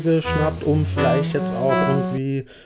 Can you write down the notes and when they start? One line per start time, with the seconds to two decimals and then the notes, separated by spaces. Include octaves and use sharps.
0.25 E2 B3
0.61 F#2
0.97 E3 F#3 B3 D4
1.34 F#3
1.70 F#3 E4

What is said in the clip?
geschnappt, um vielleicht jetzt auch irgendwie